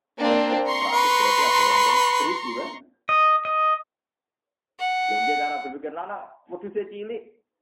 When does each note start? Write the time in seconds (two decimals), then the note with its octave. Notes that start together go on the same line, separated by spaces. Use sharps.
0.19 A#3 C4 D4
0.65 A#5 C6 C#6
0.93 B4
3.09 D#5
3.45 D#5
4.79 F#5